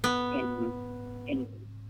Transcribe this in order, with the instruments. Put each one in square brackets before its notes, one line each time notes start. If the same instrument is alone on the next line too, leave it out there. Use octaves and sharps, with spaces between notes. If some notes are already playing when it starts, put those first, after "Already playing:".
[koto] B3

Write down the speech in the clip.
en, en